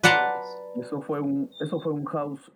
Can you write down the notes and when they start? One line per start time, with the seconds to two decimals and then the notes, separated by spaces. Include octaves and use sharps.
0.03 B4 D5 F#5 A5 A#5 C6